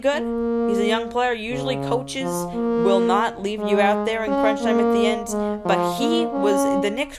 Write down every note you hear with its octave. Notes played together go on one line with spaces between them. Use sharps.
A#3
C#3
F3
A#3
G#3
C#4
A#3
G#3
F3
A#3
C#4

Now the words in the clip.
good. He's a young player. Usually coaches will not leave you out there in crunch time at the end. But he was the Knicks